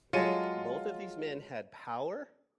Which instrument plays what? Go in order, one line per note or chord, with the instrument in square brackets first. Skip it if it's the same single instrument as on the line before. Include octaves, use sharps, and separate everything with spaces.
[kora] F#3 G#3 A4 [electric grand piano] F4 C#7 D#7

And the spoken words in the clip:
Both of these men had power